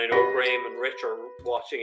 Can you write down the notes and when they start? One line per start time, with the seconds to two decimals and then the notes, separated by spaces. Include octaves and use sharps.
0.12 G4 B4 D#5 F#5 B5 A#6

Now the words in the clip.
I know Graham and Rich are watching